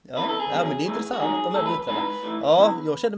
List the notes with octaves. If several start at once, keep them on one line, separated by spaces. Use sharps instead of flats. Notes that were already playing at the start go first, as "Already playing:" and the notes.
E2 C#3 E3 B4
A4
G#4
E2 B2 F#3
A2 E3
F#4
G#2 D#3 F#3 G#4
A2 F#3 A4
B4
G#2 E3 B4
A2 E3
E2 C#3 E3